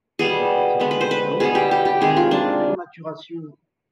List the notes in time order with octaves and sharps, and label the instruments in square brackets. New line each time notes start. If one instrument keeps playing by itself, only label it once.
[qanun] B2 G3 B3 G#4
D3 G#3 B3 B4
B4
C5
B4
B2 G3 B3 G#4
G4
G4
G4
C3 D#3 G#3 G#4
F4
D4